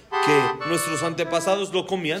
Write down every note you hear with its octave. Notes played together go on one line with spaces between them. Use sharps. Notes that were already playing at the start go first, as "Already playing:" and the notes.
G4 G#4 F#5 A5 B5 C6
D5 C#6 E6 F#6
E4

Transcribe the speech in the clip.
que nuestros antepasados lo comían.